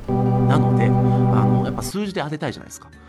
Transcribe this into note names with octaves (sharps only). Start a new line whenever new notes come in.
B2 G3